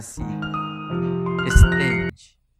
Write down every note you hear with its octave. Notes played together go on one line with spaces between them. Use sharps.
G#2 D#3
F6
D#6
F2 C3 F3
C6
F6
F#6
F2 C3 F3 F6
A#6
C7
C#7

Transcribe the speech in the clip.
se estende.